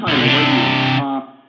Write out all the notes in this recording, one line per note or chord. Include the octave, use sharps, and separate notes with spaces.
B1 D3
C3 D4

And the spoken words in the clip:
title right here. Uh,